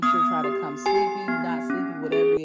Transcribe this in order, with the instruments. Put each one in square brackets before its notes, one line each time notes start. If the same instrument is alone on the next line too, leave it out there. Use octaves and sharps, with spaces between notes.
[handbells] B3 D#6
G4
G4 G#5
B3
C#4
G#4